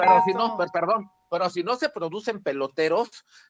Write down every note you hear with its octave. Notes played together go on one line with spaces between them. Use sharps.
F#5 A#5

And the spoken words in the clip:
Pero si no, perdón, pero si no se producen peloteros